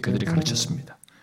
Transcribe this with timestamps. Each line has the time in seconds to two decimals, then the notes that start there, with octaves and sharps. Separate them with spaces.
0.06 B2
0.16 F#2
0.27 E3
0.37 D#3
0.47 A#2